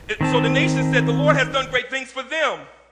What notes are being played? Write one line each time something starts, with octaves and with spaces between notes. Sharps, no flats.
D#3 C4 A5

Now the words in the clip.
so the nation said, The Lord has done great things for them.